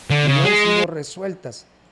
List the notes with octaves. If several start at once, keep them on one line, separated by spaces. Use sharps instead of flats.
D3
C#3
G#3